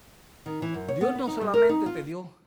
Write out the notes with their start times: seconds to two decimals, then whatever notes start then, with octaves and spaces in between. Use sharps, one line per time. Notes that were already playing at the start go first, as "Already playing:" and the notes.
0.46 D#3
0.62 E3
0.74 F#2
0.88 C#5
1.01 B3
1.16 B4
1.27 D#4
1.41 G3
1.54 A#4
1.69 D#4
1.86 F4